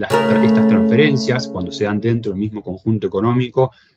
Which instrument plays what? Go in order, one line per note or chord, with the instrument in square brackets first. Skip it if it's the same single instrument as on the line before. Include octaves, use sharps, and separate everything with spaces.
[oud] C#3 A3 A#4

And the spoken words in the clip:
estas transferencias, cuando se dan dentro del mismo conjunto económico,